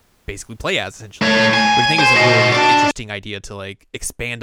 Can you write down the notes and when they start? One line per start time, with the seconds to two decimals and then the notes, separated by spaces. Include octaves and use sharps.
1.22 A3 C#5
1.54 G#5
1.99 C5
2.15 F#4 D#5
2.52 D4 D5